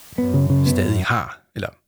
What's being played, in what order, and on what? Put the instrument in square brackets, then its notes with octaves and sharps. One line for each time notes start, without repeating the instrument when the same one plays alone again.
[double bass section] F#2 [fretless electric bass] B3
[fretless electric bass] C#3
C#3
B3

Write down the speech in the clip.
stadig har, eller